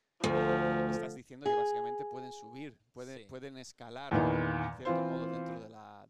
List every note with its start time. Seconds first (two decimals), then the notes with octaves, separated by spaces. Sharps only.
0.24 D2 F3
1.46 G#4
4.11 E2 A#2 D#3 E3
4.85 E3 C4 F4 C5